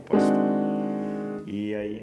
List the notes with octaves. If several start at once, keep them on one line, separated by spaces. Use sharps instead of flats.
D#3 G#3 C4 D4 F#4